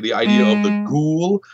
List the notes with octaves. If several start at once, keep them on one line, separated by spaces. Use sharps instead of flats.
G#3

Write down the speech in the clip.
the idea of the ghoul,